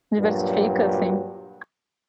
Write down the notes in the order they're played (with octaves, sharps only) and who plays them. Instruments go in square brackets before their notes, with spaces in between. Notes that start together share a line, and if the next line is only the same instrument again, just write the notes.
[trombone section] G2 A#2 F#3